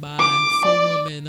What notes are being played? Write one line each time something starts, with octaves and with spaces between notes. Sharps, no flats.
D6
D5